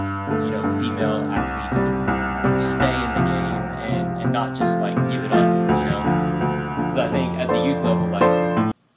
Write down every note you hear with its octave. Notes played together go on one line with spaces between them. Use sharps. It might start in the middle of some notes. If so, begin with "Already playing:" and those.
Already playing: G2
D3 A3
G2
D3 A3
C2
C3 G3
C2
C3 G3
C2
C3 F3
C2
C3 F3
C3
F3 A3 F4
C3
F3 A3 F4
D2
D3 F3
D2
D3 F3
F2
F3 D4 A4 C5
F2
F3 D4 A4 C5
A2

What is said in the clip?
you know, female athletes to stay in the game Yeah. and and not just like give it up, you Right. know, because I think at the youth level, like